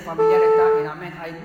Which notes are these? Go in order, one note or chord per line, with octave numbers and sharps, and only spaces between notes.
A4